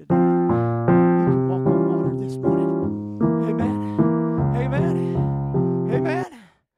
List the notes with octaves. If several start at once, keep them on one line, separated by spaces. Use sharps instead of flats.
F3 C4 F4
A#2
F3 C4 F4
C3
E3 G3 C#4 F4
C3
E3 G3 C#4 F4
G#2
E3 A#3
G#2
E3 A#3
C#2
C3 F3
C#2
C3 F3
C3